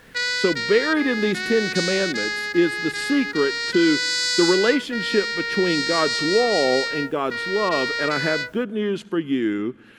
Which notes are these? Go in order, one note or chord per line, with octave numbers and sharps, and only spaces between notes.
B4
A#4
G#4
F#4
F#4
G#4
G#4
G#4
A#4
B4
A#4
A#4
A#4
B4